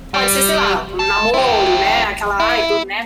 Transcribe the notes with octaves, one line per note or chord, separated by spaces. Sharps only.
G3
A4
E4 G4
E4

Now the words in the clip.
pode ser, sei lá, um namoro, né? Aquela, ai, né?